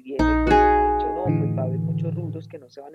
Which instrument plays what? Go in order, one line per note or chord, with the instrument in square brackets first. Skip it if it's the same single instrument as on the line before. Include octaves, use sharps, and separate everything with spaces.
[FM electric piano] A#1 [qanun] D#4
[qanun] F#4 G#4
[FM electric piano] A2 D3 E3